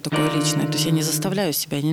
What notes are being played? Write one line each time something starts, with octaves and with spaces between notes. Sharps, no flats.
D3 D#3 D#4 F4 A#4 D5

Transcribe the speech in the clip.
такое личное. То есть я не заставляю себя, не